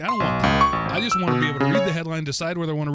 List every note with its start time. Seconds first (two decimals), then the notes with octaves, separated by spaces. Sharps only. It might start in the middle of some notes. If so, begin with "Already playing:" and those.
0.09 C6
0.20 B1
0.43 C#2
0.61 C#6
0.73 A1
0.85 G#1
0.98 D7
1.12 E6
1.27 B2
1.43 A#6
1.60 C#3
1.75 C#5